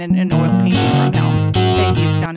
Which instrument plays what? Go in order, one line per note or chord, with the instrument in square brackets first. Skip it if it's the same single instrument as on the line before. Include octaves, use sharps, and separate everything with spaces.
[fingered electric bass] F#3
[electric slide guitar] A#2 [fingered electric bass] D#3
[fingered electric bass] F#3
[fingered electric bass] G#2 [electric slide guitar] A#3 C#4 F#4
[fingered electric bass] A#2
C#3
[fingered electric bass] A#2 [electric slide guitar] D#3
[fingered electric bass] G#2
[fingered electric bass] G#2 [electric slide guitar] F#3 C#4 F#4
[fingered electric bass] F#2
A#2
[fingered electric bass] G#2 [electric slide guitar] D#3